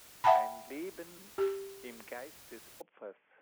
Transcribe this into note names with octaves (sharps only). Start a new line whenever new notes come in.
E5 F#5 G5 A5 B5
G4